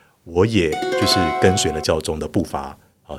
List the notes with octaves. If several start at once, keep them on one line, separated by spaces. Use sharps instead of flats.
F#5
F#4
C5
E5
F#5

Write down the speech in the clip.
我也就是跟随了教宗的步伐啊。